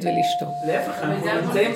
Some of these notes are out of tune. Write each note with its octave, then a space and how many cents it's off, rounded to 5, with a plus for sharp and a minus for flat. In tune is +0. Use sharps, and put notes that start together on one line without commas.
F5 +20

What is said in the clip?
ולשתוק. להפך, אנחנו נמצאים